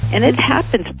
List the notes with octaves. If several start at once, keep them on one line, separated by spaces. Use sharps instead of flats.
A2
B3
C4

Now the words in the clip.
And it happens